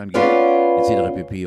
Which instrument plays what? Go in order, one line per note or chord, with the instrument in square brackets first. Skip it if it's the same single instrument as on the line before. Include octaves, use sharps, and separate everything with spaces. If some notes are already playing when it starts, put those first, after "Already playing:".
[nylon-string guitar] B3 C#4 F4 B4 D5 F5